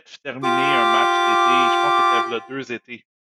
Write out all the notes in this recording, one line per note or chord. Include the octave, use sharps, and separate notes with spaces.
F4 G4 D6